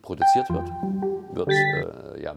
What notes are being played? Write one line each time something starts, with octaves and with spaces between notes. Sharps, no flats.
G5
F2 F4
G3
G4
D3 G3 G5 A6 B6